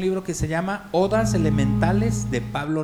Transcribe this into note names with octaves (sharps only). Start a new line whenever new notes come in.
A#1 G#3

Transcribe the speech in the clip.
libro que se llama Odas Elementales de Pablo